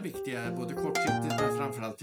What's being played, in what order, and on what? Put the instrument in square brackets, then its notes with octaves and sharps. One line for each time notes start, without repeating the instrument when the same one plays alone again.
[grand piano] G4
F3
G4
[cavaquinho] F5
[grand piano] A#2 [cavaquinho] G5
[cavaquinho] F5
[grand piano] G#4 [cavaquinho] D#5